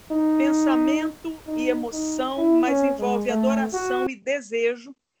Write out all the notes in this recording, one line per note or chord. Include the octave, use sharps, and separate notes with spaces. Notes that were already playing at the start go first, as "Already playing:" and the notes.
D#4
D#4
D#4
E4
C#4
G#3
A3
F#4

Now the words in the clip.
pensamento e emoção, mas envolve adoração e desejo,